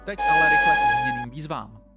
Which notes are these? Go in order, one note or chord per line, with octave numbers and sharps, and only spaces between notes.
G#5